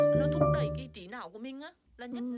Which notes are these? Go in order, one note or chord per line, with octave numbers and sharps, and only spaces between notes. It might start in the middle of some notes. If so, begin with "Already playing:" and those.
Already playing: D3 D5 D6
D#2
D2 D5 D6